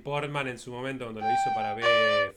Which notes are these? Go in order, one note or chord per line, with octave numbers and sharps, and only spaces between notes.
G5
D5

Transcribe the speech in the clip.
Portman en su momento, cuando lo hizo para B